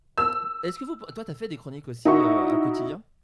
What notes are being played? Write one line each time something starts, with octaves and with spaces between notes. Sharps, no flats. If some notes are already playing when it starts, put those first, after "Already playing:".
E6
D#4 E4 F#4 C#6